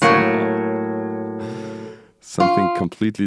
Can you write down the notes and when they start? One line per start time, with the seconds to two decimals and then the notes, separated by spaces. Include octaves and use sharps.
0.02 A2 F#3 A#3
2.40 F4